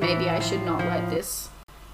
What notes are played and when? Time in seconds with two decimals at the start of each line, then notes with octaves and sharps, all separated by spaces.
0.01 A2 E3
0.40 F3
0.79 F3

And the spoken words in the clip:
Maybe I should not let this